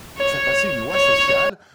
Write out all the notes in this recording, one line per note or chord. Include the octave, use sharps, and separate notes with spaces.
C#5
C#5